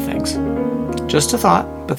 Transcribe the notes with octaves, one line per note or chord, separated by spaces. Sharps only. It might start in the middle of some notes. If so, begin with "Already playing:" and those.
Already playing: D#2 C#4
D#2 D#4
D#3 C#4
A#3
D#2 B3
B3
D#2
F4